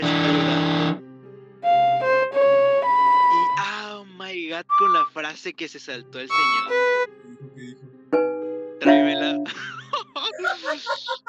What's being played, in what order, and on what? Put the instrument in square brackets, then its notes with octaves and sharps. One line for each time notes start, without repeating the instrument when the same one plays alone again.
[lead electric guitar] E3 D4
[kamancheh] F5
C5
C#5
B5
[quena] D6
[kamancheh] C#6 E6
B4
[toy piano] D#4 B4 G#5
D4 F4 C#5 E5 F5 A#5